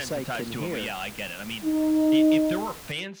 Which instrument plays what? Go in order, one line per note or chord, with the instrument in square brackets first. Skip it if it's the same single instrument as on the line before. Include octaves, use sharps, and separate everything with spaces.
[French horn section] D#4